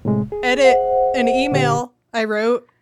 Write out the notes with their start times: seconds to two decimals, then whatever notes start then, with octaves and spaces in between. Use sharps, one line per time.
0.05 A2 C3 G#3
0.32 G#4
0.62 C5 E5 F#5
1.52 A#2 D3 G4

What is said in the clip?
edit an email I wrote.